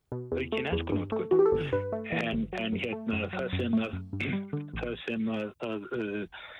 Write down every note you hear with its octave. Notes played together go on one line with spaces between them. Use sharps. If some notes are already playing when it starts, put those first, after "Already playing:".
B2
E2
A3
E2
G2
A3
E3 F#4
G4
A4
G1
G2 B4
A3
E3
G1
F#3
F#2
A3
F#2
F#3
F#2
A3
F#2
G2
G3
D3
A1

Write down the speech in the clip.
aukin ennskunótkun mm. En, en hérna það sem að, það sem að, að uh,